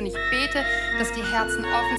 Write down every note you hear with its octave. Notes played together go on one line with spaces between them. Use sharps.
E5 A#6
F5 A#6
A#3
F#6
C#5 A#5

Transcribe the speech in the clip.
Und ich bete, dass die Herzen offen